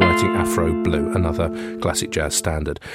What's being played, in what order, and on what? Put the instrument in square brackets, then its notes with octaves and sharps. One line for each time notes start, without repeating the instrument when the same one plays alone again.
[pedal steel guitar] A3 F4 C6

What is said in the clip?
writing Afro Blue, another classic jazz standard.